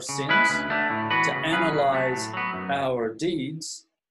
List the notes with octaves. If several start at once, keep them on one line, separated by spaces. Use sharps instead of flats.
C#3
G#3 C#4 E4 B4
D2
D3 A3
A2
E3 B3 F#4 B4
C#3
F#3 C#4 G#4 B4
B2
F#3 A3
A2
F#3 B3
F#2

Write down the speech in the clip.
sins, to analyze our deeds,